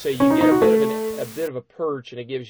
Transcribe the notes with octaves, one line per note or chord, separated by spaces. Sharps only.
C#4
D#4
D#4
F#4
A3